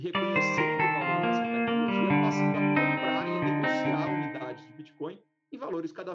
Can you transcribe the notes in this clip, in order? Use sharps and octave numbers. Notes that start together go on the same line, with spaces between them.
G3 D5
D#3 C5
D#3 A#4
D#3 A4
F3 F4
A#3
A#3
A#3
G3
D3
G3
D3
C4 D#4
C4
F3
D3
C4 D#4
D3
D3